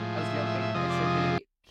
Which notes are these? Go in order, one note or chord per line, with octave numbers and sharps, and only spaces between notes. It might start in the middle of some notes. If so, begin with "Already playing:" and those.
Already playing: A2 F3 G#3
E5
E5
E5
F2 C3 F3 G#3 D#5
D5
D#5